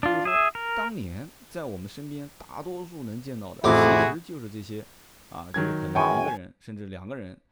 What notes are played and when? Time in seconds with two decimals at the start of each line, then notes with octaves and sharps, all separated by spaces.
0.03 D4 F4
0.25 G#4 E5
0.55 A#4
3.64 A1 F2 E4 F#4 G#4 D6
5.54 D#3 F#3 G#6
5.95 F#2 E3 G#3 G5 G#5 C#6